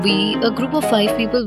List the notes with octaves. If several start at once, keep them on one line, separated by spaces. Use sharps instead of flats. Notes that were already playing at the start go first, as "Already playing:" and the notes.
Already playing: E2 G#3
D#3
C4
E2
G#3 D#5 F#5
D#3 C#5 E5